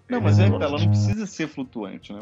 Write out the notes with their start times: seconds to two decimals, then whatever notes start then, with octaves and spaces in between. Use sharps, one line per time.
0.18 G#2
0.47 F#2
0.74 G#2